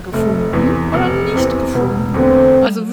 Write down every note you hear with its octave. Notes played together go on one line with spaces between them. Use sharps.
F1 A3
E2 C3 E3
F1 B3
E2 C3 E3 C4
E1 B3
E2 D3 A3 C4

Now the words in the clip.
gefunden oder nicht gefunden. Also mhm.